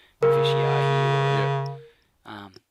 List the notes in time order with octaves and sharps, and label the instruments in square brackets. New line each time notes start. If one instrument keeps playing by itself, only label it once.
[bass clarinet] C#3 [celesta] A#4